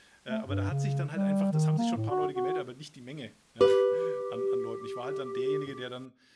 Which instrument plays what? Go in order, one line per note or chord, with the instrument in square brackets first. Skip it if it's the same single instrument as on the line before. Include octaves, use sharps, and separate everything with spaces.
[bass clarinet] A3
G2
C#3
G3
D#3
A#3
A2
F#4
F#4
[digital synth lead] G4 [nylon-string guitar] B4